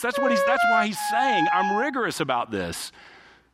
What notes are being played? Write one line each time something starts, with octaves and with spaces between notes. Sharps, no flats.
C#5
F5
G#5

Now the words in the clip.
That's, what he's, that's why he's saying, I'm rigorous about this.